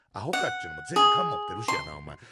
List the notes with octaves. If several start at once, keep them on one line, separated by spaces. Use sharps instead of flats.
F#5
G#4
C6